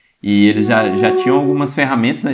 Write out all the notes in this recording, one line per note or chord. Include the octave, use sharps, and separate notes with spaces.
F#4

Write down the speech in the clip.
e eles já, já tinham algumas ferramentas, né?